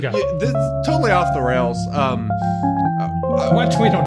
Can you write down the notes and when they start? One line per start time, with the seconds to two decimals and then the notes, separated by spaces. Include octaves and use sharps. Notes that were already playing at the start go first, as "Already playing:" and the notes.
0.14 C5
0.22 C#2 C#5
0.44 C#3
0.55 E5
0.66 C#2
0.88 C#3 F5
1.10 C#2 G5
1.21 F5
1.32 C#2
1.54 F3
1.76 G#2
1.97 G#3
2.20 G#2
2.30 F5
2.41 F3 G5
2.63 C#4 G#5
2.77 G#5
2.85 E3 G5
3.07 F2
3.23 C5
3.29 A#3 C#5
3.42 E5
3.51 E3 F5
3.73 C#3 G#5
3.84 G5